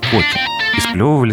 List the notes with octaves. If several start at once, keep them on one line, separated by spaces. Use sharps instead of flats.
B1 C3
D4
C5 G5
A#5
A4
A#3